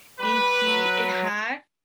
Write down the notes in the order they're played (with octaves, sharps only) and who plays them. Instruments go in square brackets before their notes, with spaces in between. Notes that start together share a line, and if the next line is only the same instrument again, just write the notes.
[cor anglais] G3 [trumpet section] B4
[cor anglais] F#3